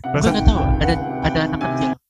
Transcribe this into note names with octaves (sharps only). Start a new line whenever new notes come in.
C3 F#5
D#3 G5
C#2 G5
C#2 F#5
C3
G5
D#3
C3 G#5